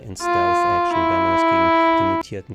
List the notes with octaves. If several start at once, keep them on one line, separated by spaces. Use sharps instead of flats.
F4
E4